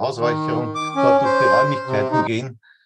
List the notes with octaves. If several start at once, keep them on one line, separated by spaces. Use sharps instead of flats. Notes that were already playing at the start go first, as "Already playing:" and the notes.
D#3
D6
C#4
C5
C3
D#4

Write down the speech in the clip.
Hausräucherung, dort durch die Räumlichkeiten gehen,